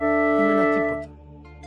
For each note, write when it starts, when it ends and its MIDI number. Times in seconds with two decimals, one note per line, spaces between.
0.01 1.02 62
0.01 1.02 69
0.01 1.02 76